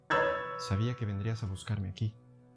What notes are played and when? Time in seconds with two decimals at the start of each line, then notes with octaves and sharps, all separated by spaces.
0.10 B4 C#5 B5 E6 G#6 A6